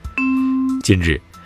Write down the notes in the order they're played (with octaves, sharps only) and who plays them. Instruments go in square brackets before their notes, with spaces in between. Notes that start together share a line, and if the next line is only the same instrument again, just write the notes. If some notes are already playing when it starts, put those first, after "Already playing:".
[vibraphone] C4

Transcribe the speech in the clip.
近日，